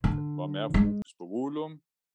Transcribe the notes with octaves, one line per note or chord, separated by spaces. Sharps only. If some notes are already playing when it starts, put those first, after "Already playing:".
D3
G#3